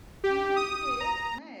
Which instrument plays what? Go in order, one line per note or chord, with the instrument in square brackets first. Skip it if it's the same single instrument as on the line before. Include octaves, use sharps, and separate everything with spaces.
[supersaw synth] G4
D#6
A#5